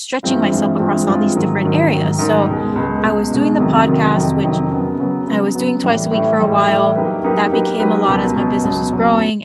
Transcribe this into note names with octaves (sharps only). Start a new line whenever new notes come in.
G2 E3 G#3 C4 F4
G2 E3 G#3 C4 F4
G2 E3 G#3 C4 F4
G2 E3 G#3 C4 F4
G#2 D#3 F#3
G#2 D#3 F#3
G#2 D#3 F#3
G#2 D#3 F#3
C#2 B2 G#3
C#2 B2 G#3
C#2 B2 G#3
C#2 B2 G#3
F2 C3 D#3 F#3
F2 C3 D#3 F#3
F2 C3 D#3 F#3
F2 C3 D#3 F#3
C#3 F#3 B3
C#3 F#3 B3
C#3 F#3 B3
C#3 F#3 B3
A2 E3 G3
A2 E3 G3
A2 E3 G3
A2 E3 G3
F#3 A#3 D#4 G4 B4
F#3 A#3 D#4 G4 B4
F#3 A#3 D#4 G4 B4
F#3 A#3 D#4 G4 B4
C#2 B2 F#3
C#2 B2 F#3
C#2 B2 F#3
C#2 B2 F#3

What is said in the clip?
stretching myself across all these different areas. So I was doing the podcast, which I was doing twice a week for a while. That became a lot as my business was growing